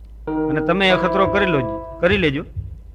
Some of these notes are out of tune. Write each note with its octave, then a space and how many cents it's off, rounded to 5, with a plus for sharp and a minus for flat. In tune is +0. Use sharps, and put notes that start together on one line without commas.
D#3 +0 A#4 +25
E4 +0 C5 -35 D6 +0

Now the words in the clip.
અને તમે એ ખતરો કરી લો કરી લેજો.